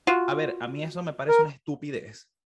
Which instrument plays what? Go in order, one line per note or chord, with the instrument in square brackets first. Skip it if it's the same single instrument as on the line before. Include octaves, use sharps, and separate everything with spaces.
[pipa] F4 F#4
[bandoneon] A#4